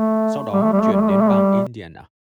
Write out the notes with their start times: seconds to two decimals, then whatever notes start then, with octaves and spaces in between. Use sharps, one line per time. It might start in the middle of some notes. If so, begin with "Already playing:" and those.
Already playing: A3
0.53 G3
0.62 A3
0.73 G3
0.82 A3
0.92 G3
1.02 A3
1.11 G3
1.21 A3
1.31 G3